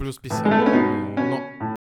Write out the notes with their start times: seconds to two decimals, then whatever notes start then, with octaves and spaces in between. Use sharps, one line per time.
0.30 A2 E3
0.45 G#3
0.51 A3
0.58 B3
0.66 C#4
0.73 B2 D#4
1.17 B2 C#4
1.60 A2